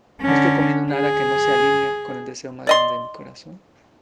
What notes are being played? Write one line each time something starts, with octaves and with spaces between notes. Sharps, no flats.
D3 C#4
G#4
D5 D#5 C6